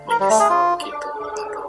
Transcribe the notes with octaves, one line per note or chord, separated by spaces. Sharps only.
A#4
G3
A3
G#4
F4